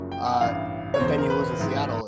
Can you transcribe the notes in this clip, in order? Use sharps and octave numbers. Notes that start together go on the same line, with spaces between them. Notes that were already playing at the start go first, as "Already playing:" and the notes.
Already playing: F#1 F#2 C#3 F3
G5
F#5
A1 G2 E3 F5
C#5
E1 E2 C#3 C5
A#4
B4
A1 G#2 E3